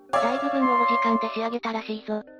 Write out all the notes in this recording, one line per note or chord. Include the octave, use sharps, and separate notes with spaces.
C#5 D5 E5 F5 G#6
C6